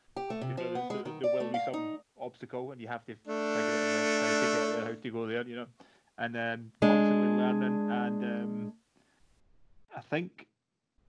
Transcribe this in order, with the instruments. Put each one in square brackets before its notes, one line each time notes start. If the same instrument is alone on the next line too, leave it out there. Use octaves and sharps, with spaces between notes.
[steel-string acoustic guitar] G4
A3
C3
F3
B3
G#3
D#3
D5
A3
F5
D#4
[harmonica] A3 D4
[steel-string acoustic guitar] G#3 D4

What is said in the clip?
You know, so there will be some obstacle, and you have to figure out how- to get there, how to go there. You know, and um, constantly learning. And um, I think